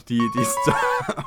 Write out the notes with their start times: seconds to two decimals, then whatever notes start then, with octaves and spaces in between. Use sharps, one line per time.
0.20 C#6
0.37 C#5 C#6
0.57 B5
0.70 A5
0.82 B4 B5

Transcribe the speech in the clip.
Die, die, Sto